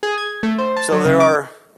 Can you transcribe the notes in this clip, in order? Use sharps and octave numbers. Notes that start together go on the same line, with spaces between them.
G#4
G#6
A3
C5
A5
F#3
C#3
D6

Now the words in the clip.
So there are